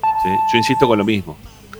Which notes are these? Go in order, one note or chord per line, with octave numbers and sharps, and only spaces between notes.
A5